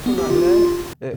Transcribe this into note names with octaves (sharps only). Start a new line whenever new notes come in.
B3
G4
F4